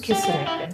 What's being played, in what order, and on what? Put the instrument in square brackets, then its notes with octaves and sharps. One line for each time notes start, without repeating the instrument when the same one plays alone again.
[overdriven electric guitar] G4
G4
F4
E4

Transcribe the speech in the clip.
Kesinlikle.